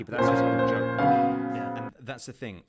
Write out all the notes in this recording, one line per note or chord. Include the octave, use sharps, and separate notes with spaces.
A#2 F3 A#3 C#4 C5
C5
C#3 F#3 B3 F5